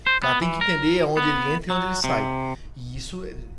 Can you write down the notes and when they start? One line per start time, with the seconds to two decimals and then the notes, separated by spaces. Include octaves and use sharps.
0.07 C5
0.23 B3
0.42 E3
0.61 A#4
1.17 B3
1.70 F#3
2.04 C3